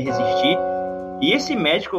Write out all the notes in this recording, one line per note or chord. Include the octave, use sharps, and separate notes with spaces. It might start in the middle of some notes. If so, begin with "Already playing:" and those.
F#2 F#3 C5 F#5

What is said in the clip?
resistir. E esse médico